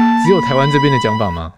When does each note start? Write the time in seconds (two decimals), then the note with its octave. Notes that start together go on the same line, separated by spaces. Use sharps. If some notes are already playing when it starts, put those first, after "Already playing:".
Already playing: A#3 A5
0.25 B5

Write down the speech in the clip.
只有台湾这边的讲法吗？